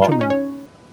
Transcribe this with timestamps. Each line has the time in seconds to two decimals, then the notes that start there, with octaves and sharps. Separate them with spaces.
0.02 F4
0.12 D#4
0.21 C#4
0.30 C#5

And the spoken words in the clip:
mucho menos.